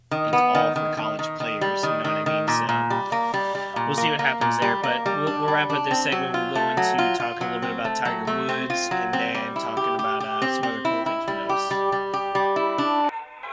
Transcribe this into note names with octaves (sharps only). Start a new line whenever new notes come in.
D#3
B3
D#3
D#3
D#3
D#3
D#3
G3
D#3
D#3
D#3
A#2
A#2
G3
A#3
G3
G3
A#2
A#3
A#3
A#2
G3
A#3
G3
D4
G3
D4
C4
F#3
F4
A3
F#3
F4
F4
F#3
C4
A3
F#3
A3
C4
F4
F#3
C4
G3
E4
G4
G4
G4
C4
C4
E4
E4
G3
G4
G3
G3
G4
G3
E4
D4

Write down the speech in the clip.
it's all for college players. You know what I mean? So we'll see what happens there. But we'll, we'll wrap up this segment. We'll go into talking a little bit about Tiger Woods and then talking about uh, some other cool things we noticed.